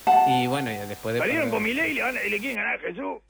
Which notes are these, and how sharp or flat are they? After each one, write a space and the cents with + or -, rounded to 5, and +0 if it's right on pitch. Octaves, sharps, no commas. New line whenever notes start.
F#5 +0 A5 +0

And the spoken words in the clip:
Y bueno, ya después de... Perdieron con mi ley y le, van a- y le quieren ganar a Jesús.